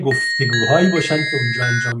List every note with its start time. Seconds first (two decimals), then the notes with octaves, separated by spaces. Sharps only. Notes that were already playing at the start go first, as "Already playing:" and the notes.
0.11 A#6
0.53 G#6
0.96 C7
1.18 C7
1.62 F#6